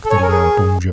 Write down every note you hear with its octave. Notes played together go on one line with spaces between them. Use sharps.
A4
C#5
G#5
A#4
G#4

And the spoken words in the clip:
který nám pomůže